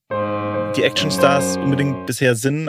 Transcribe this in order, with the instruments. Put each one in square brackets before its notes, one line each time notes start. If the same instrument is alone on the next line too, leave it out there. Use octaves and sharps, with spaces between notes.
[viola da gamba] G#2 [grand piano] C5
[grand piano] C5
[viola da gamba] F#2 [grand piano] C#5
[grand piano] C5
C5